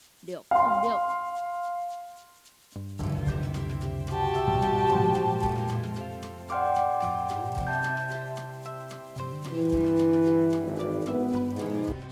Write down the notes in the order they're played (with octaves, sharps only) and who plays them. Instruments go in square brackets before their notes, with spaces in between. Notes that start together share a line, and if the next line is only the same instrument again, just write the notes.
[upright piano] F5 C6
[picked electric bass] C#2 F#2 D3
[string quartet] F#4 G4 A5
[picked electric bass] G#2 B2 G3
A#2 F3 G#3
[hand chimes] D5 F#5 G5 C6 D6
E5 A5 G6
[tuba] E3
G#1
B3
G#2